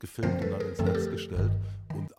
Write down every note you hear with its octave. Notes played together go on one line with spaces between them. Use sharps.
F#2 D3 F3 A3 C4 A#4 C5
A4 B4
G#4 A#4
F#2 D3 F3 A3 C4 A4
A#4
G4 A4
G1 G2 D#3
D#3